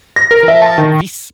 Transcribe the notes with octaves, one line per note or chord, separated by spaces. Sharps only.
A#6
A#4
E5
A5
D#3